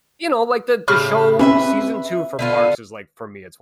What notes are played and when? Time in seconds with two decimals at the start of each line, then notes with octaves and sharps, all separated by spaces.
0.88 A2 C#3 G4 B5 C#6 F6
1.39 C4 C#4 B4 C#5 E5
2.39 D3 B3 F4